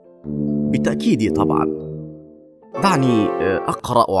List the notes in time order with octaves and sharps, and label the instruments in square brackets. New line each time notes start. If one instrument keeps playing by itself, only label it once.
[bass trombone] D2
D#2
[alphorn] F3 [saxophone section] C4 A4 [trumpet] G4 [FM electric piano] C#5 C#6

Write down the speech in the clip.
بالتاكيد طبعا. دعني أقرأ